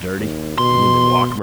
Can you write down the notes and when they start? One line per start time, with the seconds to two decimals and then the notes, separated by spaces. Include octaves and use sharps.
0.18 D#2
0.58 B2 C6